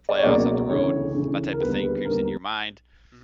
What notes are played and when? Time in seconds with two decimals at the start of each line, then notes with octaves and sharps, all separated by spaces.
0.09 D5
0.18 C#5
0.23 C#2 B2 F#3 A#3 D5
0.69 D2 C#3 E3 C#5
1.14 D2 C#3 E3
1.53 A#4
1.60 D#2 D3 G3 B3 B4
1.83 B4
2.05 D#2 D3 G3 B3 A#4